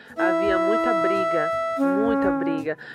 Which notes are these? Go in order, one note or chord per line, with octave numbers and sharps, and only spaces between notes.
E4 E5
C#4